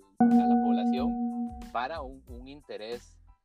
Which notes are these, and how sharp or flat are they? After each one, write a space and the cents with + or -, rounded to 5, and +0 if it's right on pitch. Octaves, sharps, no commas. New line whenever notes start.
A#3 +25 F#5 -5